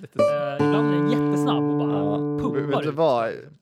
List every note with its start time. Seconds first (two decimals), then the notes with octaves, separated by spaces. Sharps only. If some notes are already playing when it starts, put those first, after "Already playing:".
0.19 D5
0.59 D3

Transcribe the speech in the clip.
Lite. Eh, ibland är den jättesnabb och bara Ja, pumpar vet du vad?